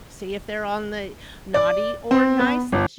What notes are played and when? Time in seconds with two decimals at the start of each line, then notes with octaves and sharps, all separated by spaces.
1.54 D5
2.11 C4
2.40 B3
2.72 G1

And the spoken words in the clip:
See if they're on the naughty or nice list.